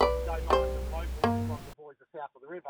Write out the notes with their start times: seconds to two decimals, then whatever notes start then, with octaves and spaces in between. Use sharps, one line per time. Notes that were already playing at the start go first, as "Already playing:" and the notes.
0.01 B1 B4 D5
0.50 G3 C5
1.24 G2 A#3